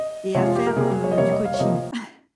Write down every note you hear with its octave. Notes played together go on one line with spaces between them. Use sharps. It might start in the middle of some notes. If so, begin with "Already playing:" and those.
Already playing: D#5
C3 F3 G#3 C#5
F4
G4
A#4
C3 G3 A#3 G#4
G#4
C#5
D#5
C3 G3 A#3 C#5
D#5
F5
C#5
C3 F3 A#3 D#5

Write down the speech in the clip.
et à faire euh, du coaching?